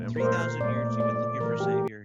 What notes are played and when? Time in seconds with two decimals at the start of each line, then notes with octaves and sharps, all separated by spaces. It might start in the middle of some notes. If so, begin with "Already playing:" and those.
Already playing: A#2 A3
0.16 A#4
0.20 C5
0.60 A#2 A3 D5
1.00 D5
1.40 E3 A3 A#4
1.60 G4